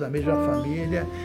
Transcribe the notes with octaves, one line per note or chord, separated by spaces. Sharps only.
D4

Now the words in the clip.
da mesma família